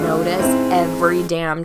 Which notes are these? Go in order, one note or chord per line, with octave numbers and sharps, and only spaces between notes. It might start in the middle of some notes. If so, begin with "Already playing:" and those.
Already playing: D2 D3 G#3 D4 F4
G#2 G#3 C4 E4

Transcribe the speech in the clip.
notice every damn